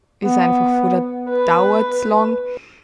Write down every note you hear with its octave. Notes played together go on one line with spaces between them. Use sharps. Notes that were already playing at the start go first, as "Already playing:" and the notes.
B3
B4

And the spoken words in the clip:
ist einfach von der Dauer zu lang.